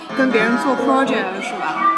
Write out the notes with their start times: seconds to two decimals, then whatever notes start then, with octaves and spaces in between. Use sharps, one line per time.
0.09 C3 A3
0.20 G#3
0.29 C#3 G3
0.39 F#3 G#3
0.78 A#3 C4
1.06 A3 B3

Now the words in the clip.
跟别人做 project 是吧？